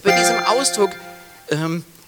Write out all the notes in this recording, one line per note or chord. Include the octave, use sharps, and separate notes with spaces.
F3 F5 G5 A6 C7